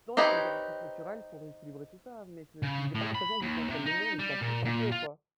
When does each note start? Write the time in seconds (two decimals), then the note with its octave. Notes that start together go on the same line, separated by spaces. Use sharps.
0.17 C4 D#4 G4 B4 C#5
2.62 C#3
2.95 A2
3.15 B5
3.42 D#2
3.69 C3
3.86 D#4
4.19 G3
4.41 A#2
4.65 A#2
4.92 F4